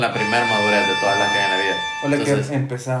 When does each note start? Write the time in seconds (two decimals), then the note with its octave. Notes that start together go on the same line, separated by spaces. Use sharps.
0.13 A5 D6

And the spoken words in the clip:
la primera madurez de todas las que hay en la vida. O la que empezás